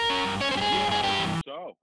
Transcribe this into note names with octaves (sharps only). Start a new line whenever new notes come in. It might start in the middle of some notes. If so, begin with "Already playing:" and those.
Already playing: A#4
C#4
G2
C#4 C#5
C5
G2 G4 G#4
G2
G2 G#4
G2 G4
E3